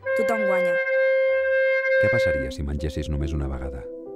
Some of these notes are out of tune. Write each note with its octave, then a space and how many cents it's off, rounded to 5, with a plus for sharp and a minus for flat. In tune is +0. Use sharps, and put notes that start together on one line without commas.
C5 +20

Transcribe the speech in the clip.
tothom guanya. Què passaria si mengessis només una vegada?